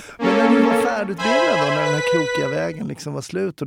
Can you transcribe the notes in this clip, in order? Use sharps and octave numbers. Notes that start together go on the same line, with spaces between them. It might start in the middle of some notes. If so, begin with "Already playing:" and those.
A#3 C#4 A4
C5 E5 G#5 B5
B4 B6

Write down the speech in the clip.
Men när du var färdigutbildad då, när den här krokiga vägen liksom var slut och